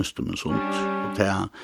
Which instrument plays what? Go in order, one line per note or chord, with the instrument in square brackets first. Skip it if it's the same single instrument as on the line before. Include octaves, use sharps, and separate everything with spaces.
[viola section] G3 D4 G4 [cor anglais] C#4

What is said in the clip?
om en sånt. Og det,